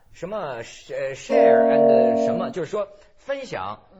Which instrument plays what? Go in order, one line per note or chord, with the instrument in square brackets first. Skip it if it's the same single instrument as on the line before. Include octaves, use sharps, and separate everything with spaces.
[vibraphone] A#3 C#4 A#4 D5 E5 F5